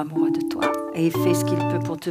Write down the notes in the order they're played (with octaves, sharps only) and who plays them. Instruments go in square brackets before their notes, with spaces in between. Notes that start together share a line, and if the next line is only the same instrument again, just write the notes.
[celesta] D4 E4
[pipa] A4 D5
[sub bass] A#2 [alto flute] D4 [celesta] F#4 [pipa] C6
[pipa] A5